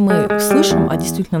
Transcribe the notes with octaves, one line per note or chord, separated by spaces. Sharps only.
G#3
G#3
G3
E2
E2